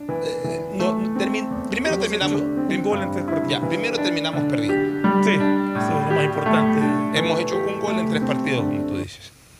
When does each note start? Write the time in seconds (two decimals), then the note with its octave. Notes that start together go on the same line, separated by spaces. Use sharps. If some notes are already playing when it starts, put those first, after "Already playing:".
Already playing: D4
0.09 E3
0.44 E3
0.79 A3
1.15 C4
1.51 E2
1.86 G4
2.21 D3
2.57 C4
2.92 G2
3.28 E4
3.63 E3
3.97 D4
4.33 D3
4.69 G4
5.04 G3
5.40 D4
5.75 A2
6.10 G4
6.46 A3
6.81 D4
7.17 E3
7.52 G4
7.87 A3
8.22 C4
8.58 D3